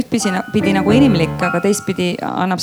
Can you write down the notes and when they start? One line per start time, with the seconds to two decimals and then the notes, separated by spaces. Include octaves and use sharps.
0.20 G5 D#6 F#6
0.59 E2 E3 D4 C#5 B6 D7
0.89 D2 A3 C5 C#5 F#7
1.40 G5 C#6 E6 F6 D#7